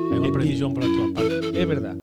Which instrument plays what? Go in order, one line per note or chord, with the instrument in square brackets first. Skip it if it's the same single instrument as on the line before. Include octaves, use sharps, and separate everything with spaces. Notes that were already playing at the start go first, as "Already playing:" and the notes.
Already playing: [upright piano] E3 A4 [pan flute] F#4
[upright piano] F#2
C#4
[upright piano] F#2 [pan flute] E4
[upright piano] E3 [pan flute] A4
[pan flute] B4
A4
[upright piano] F#2 [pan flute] A4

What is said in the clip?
Hai unha precisión pola túa parte. É verdad.